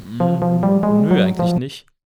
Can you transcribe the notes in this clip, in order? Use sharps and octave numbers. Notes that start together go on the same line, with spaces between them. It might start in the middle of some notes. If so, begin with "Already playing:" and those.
F3
F3
G3
G#3
F#3
F3